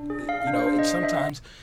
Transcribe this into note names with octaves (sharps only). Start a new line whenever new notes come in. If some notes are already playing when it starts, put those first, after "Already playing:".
Already playing: D4
G#4
G#4 F5
D4
C5
D4
D#5
D4
D4 E5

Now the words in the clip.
You know, it's sometimes